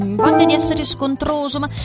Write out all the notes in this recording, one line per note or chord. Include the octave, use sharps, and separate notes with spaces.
A4
D#4
G5
E4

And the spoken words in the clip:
voglia di essere scontroso ma